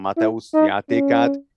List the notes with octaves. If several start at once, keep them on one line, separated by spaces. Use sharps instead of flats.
E4
D#4
C#4